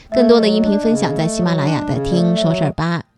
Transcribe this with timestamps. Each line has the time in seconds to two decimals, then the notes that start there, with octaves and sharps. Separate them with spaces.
0.12 A3 E5
0.37 F#3 D#5
0.62 D4 D#5
0.73 D5
0.83 C#3 D#5
1.13 A3
1.37 F#3
1.62 D4
1.88 C#3
2.12 A3 D5
2.37 F#3 E5